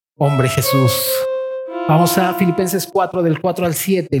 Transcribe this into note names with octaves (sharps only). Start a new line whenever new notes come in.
E5
C5 C#5
C5
E4 F4